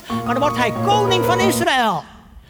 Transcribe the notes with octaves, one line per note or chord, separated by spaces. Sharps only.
A#2 A#3 C#6
D#6
C#6
D#5
A#2 A#3 C#5
B4
A#4
B4
A#2 A#3 D#5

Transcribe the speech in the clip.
Maar dan wordt hij koning van Israël.